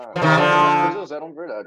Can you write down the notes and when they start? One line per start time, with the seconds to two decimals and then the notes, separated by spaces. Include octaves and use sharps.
0.16 F3
0.22 C3 D#3
0.38 D3 F3